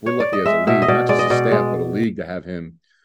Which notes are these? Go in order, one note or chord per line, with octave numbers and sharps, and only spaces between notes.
C#5
D5
D#5
G#3 E5
B2 E5
D#5
B2 D5
G#3 D5
D#5
B2 D5
G#3